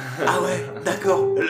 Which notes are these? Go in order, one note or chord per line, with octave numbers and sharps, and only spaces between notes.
G#4
G4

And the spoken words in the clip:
ah ouais, d'accord.